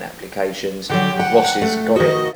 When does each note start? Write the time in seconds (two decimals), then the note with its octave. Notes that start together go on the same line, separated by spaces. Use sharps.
0.90 D3 F#3 G4
1.19 F#5 G5
1.61 A3
1.96 D#3 F#4 D#5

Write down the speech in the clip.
applications. Ross has got it